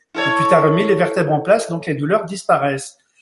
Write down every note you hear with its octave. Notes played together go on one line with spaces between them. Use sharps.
E4 A4 C#5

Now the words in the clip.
Et puis tu as remis les vertèbres en place, donc les douleurs disparaissent.